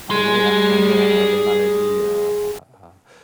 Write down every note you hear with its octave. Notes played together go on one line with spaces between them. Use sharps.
G3 G#4 C6